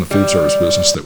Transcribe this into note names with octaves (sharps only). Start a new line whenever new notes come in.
G3